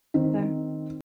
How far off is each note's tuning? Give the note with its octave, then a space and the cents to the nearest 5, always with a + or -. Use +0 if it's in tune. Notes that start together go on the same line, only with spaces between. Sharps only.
D#3 +0 C4 +0